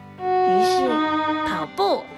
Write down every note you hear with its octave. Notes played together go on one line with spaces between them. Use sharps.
F#4
D#4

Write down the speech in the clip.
于是，跑步